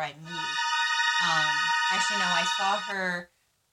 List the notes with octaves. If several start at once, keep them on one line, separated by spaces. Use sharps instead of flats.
A#5 D#6 F#6 A6 A#6